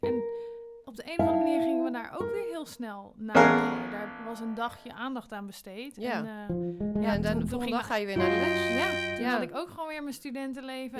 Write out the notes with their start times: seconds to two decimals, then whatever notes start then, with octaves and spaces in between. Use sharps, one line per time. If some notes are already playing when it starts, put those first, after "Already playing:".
0.03 A#4
1.19 E4 E5 F5 A5
2.20 A#4
3.35 A1 B3 C#4 G#4 A#4 F5
6.49 F3
6.80 G#3
6.95 G#3
7.13 E1
8.16 F#2 F#3 F4 D#5 G5 C6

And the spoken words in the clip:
En op de een of andere manier gingen we daar ook weer heel snel na door. Daar was een dagje aandacht aan besteed. Ja. En, eh, Ja, en dan toen- de toen volgende ging- dag ga je weer naar de les. Ja, toen Ja. had ik ook gewoon weer mijn studentenleven.